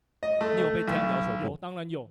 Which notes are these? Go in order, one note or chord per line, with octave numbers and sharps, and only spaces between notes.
D#5
A3
B1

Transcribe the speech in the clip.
你有被这样要求过？有，当然有。